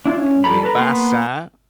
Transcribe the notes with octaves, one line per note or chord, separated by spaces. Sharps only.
D4 E4 F4
C#4
F3 G3 A4 A#5 B5
A4 B4 A#5
A#3 B3 C6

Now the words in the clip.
Me pasa